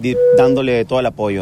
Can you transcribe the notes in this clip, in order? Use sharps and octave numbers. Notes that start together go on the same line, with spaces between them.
B4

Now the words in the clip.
dándole todo el apoyo.